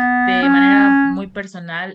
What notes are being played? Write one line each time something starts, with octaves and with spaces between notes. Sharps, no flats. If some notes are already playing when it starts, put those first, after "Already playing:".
Already playing: B3
C#4